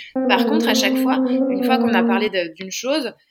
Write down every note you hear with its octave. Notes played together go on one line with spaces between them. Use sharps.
C4
B3
A#3
A3
A#3
C4
C4
B3
C4
C#4
B3
B3
A#3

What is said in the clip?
Par contre, à chaque fois, une fois qu'on a parlé d'une chose,